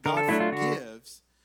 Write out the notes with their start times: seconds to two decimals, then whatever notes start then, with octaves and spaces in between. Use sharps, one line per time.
0.06 D3 A#4
0.17 A4
0.28 F#3 A3 D4 E4
0.40 F4
0.52 D3 F#4